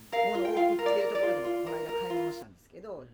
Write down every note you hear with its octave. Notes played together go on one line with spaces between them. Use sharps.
A#4 F5
F4
G5
F4 F5
A#4
D5
A#4
D5
F4
F4
A#4
A#4
F4